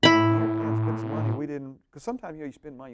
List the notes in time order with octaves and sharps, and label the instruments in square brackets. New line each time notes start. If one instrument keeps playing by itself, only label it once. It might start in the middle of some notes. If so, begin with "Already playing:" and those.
[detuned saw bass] A2 [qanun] E4 B5